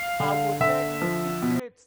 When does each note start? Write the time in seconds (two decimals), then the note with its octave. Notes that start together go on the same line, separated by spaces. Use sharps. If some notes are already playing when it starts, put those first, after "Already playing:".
Already playing: F5
0.20 D3
0.60 D3 E5
1.02 F3
1.42 B2